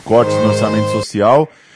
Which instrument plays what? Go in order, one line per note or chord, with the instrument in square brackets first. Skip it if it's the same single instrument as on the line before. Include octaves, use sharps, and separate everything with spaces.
[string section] G#2 D#3 G#3 C5